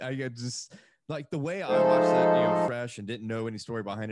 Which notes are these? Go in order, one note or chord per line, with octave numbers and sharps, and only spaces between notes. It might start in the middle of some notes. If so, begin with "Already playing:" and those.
F3 G#3 A3 D#4 A4 C5